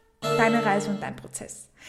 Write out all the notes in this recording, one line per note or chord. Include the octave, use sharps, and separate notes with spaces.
D3 A#3 E5 A5